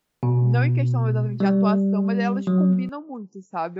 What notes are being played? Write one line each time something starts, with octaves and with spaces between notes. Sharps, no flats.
B2
G3
F#3